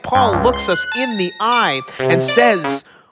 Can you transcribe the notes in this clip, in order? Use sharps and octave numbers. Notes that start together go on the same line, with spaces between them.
G2
C#2
C6
F#6
A5
A#6
D6
C3
D5
C#3